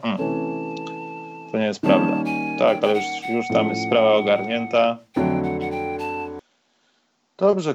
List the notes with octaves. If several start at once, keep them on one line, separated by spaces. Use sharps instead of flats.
C3 E3 A3 C#4 A5
D#3 G3 A#3 C#4 A5
G#5
G5
G5
F#5
F#5
A2 F3 A3 C#4
F2 D3 F#3 A3 G5
F#5
F#5
G5
A5